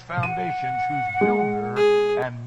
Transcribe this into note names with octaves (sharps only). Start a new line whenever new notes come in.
F#5 D#7
G#3
G#4